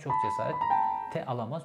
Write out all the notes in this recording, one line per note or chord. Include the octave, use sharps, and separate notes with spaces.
A5 B5
B5
A#5
G5 A5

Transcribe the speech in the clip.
Çok cesarete alamaz.